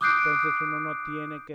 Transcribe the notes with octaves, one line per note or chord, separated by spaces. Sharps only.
D6 D#6 F#6 G6 C7 D7